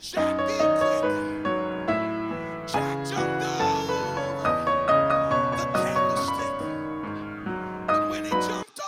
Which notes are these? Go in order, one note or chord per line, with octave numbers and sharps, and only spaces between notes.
F#2 D#4 D#5
C#5
D#3 D#4 D#5
C#5
G#2 B4
F#3 C#5
A2 E4 E5
E3
C#3 G#4 G#5
E3 F#4 F#5
F#2 A4 A5
B4 B5
C#3
C#5 C#6
E2 D#5 D#6
C#5 C#6
C#3 D#5 D#6
D#5 D#6
B2 C#5 C#6
C#5 C#6
F#3 D#5 D#6
C#5 C#6
F#2 C#6
B5
C#5 C#6
D#3
G#2
F#3
G#2 D#5 D#6
F#3 B4 B5